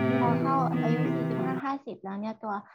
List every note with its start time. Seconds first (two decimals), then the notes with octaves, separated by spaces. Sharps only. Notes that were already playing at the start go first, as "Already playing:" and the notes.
Already playing: A2 C3
0.09 B3
0.24 E3
0.41 E4
0.56 E3
0.73 D#3 B3
0.89 E3
1.05 C3 E4
1.21 E3
1.38 F#3